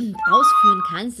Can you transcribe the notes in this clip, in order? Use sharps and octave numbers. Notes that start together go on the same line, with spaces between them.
A5
F6
C#6
D#6